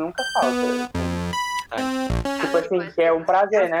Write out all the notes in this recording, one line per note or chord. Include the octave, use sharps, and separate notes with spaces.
G6
B3
F2
B5
C4
A#1
C#4